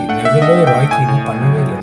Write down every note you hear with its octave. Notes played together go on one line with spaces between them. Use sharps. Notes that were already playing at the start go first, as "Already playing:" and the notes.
Already playing: D4 G5
A3 F#5
A3 E5
D4 D#5
A3
G5
A3
A2 G#5
A2
A2
F#3
F#3